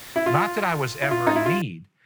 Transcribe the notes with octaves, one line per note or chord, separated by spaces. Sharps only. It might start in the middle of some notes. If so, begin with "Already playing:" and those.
E4
F4
E4
F4
D#4
E4
F4